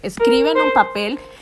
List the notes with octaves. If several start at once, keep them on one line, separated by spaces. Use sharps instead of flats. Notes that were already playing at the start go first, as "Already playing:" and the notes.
A#4
C5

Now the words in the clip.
Escribe en un papel